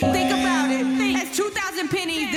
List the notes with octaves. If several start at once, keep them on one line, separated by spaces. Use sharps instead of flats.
C4 C#5 D#5 F#5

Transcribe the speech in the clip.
Think about it. That's 2,000 pennies.